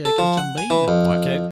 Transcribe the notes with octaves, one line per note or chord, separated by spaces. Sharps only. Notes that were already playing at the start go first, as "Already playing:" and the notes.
A4
F3
F#5
G#5
E3
F2